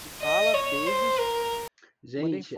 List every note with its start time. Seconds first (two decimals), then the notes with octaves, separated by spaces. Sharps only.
0.23 D#5
0.54 C#5
0.87 C5
1.18 A#4